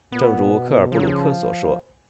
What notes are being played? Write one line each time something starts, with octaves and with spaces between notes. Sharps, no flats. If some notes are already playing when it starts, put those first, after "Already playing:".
A#2 B3
B2
C#3 F3
F#3
F3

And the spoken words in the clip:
正如科尔布鲁克所说，